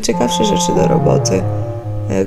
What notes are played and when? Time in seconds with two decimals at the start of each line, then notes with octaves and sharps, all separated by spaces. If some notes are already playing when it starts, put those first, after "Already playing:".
0.12 F3
0.76 E3
0.98 C#3
1.20 A#2
1.41 G#2
1.63 A#2
1.84 G#2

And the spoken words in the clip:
ciekawsze rzeczy do roboty, e,